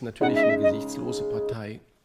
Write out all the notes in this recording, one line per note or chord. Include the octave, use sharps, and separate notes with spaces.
C#3 G#3 D#4 F#5
E5
D#5
E5
D#5